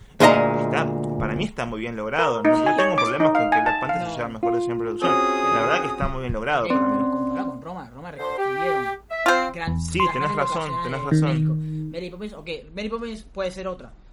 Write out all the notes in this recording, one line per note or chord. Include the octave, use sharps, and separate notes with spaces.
D2 A#2 G#3 D#5 A#5
A#4
D#4
G#5
C#5
D6
D#4
F5
G#5
A5
F5
F4
C4 C#4 F#4 G#4 D#6
C4 C#4 D5 C6
D2 C5
G4
E5
C4 F4 C5
E2
C6
D#3